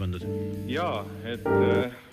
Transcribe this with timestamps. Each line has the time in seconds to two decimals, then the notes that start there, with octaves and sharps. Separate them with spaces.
0.21 G2 D#3 A3 A4
1.45 G2 D#3 A3 G4 A#4